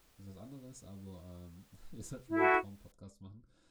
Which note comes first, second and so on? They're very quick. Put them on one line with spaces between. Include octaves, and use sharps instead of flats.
E4 A4 F#4